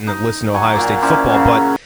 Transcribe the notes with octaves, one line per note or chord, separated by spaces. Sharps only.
D#4
F#3 G#5 C#6
A#2 F#3 D5
C#4 E4 C5 D5
C#3 F#3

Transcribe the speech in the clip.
and that listen to Ohio State football, but